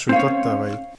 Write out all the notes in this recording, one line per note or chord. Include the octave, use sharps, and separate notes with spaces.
C4 C#4 C#5 F5